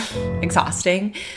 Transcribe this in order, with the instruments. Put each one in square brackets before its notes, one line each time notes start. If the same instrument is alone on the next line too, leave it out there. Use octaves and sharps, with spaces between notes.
[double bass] F1 G2 [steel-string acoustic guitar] A3 B4